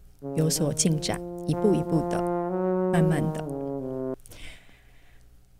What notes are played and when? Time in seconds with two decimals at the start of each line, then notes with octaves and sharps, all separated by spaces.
0.23 C#3
0.55 D#3
0.88 F3
1.53 F3
1.86 F3
2.50 F#3
3.15 D#3
3.48 C#3
3.80 C3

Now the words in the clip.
有所进展，一步一步的，慢慢的。